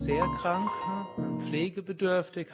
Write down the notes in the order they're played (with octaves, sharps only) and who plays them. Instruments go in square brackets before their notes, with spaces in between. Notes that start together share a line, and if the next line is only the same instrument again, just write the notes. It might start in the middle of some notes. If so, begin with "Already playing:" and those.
Already playing: [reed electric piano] C2 C3 D#3 A#3 C#4
[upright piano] A#5
C6
A#5
C6
A#5
[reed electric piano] C3 F3 A#3 D#4